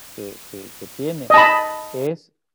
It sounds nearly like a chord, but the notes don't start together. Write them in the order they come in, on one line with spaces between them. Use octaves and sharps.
D#5 A5 B5